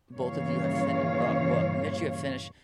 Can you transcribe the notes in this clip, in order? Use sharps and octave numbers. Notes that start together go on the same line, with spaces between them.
G2 A#2 C#3 E3 C#5 F5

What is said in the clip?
Both of you have fin. Uh, well, Mitch, you have finished.